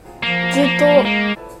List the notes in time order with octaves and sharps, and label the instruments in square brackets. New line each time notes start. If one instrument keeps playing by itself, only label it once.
[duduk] F3 [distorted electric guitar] A#3
[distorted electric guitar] A#3
[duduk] G3
[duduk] G#3 [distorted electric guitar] A#3